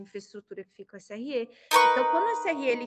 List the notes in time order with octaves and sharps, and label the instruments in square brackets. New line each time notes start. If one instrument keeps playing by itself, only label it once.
[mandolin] D#4 A#4 B4 C#6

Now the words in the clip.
infraestrutura que fica o SRE. Então, quando o SRE ele